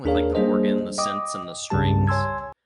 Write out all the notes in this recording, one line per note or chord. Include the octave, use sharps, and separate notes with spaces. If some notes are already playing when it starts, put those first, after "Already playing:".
D#2 D4 G#4 A#4 C#5 F5
G3 A#3 D4 G#4 C5 D#5
D#5 G5 D6 D#6
C2 G2 C#3 G3 G4 A5
C#5 G#5 C6 E6 G#6